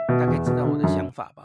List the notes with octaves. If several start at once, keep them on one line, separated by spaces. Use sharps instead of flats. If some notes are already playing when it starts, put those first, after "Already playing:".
Already playing: E5
B2
E2
B2
D3
F#2